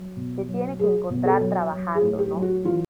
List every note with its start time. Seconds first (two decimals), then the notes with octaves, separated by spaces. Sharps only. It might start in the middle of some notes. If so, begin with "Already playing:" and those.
Already playing: F#3
0.17 B2
0.48 F#3
0.79 F#3 G#4
1.10 B2
1.26 A4
1.40 F#3
1.72 F#3
1.95 G#4
2.02 A2
2.18 G4
2.34 F#3
2.42 F#4
2.64 E3 F4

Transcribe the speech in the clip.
te tiene que encontrar trabajando, ¿no?